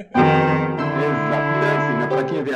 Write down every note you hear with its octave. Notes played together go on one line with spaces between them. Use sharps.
F2 D#3 B3 F#4 G#4 G5
D3 E4 C6 E6 G6
F#4
G4 C5 G5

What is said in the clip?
Exato. Então é assim, né? Pra quem vê